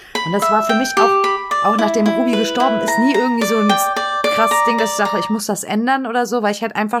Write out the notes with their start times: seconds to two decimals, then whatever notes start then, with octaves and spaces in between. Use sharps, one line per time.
0.15 B5
0.42 E5
0.69 G5
0.97 G4
1.24 B5
1.51 D5
1.79 E4
2.06 E4
2.33 B4
2.60 E4
2.88 A#5
3.14 A#5
3.41 D5
3.69 G5
3.96 D5
4.24 D5
4.51 A#5
4.78 D5
5.05 A#5